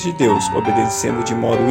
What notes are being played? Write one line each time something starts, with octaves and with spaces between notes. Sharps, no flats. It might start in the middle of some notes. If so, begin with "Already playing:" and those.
Already playing: F#3 A#5
F#2 A5
A#5
A5
G3 G5
A#2 A4
C4 G4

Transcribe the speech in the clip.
de Deus, obedecendo de modo